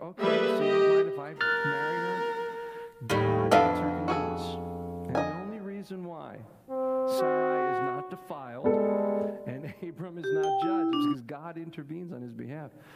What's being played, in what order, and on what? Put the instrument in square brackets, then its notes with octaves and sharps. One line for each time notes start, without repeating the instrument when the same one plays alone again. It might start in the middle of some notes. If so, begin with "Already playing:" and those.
[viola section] G3 A3 A#3 G#4 B4 E5
G4 D#5
[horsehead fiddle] A#4 [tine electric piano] F6 F#6 A6
[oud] D#2 A2 G3
[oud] F2 B3 D4 [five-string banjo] A4 E5 F5
[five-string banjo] F#4 G#4 A4
D#5 G#5
[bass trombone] C4
[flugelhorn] F#4
[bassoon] G3 [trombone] G#3 [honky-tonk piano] B3 A4
[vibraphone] G4
G5
E4
D4